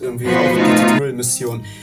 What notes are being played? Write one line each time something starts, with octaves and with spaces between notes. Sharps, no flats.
F3 B3 F#4 B4 C5
B2 A3 D#4 F4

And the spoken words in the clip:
Irgendwie auch die Tutorial-Mission